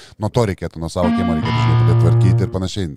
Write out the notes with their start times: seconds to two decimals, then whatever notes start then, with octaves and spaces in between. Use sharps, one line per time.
1.04 A#3
1.43 A#2 B5